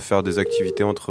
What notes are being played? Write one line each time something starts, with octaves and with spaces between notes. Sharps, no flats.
G#4
A#4
F#4
G#4